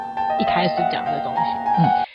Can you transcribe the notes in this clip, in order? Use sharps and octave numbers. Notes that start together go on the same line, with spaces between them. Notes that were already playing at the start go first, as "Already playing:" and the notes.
Already playing: G5 A5
G5 A5
D#5
E5
D#5 F5
E5 F#5
F5 G5
G#5 A#5
G#5
G5
F#5 G#5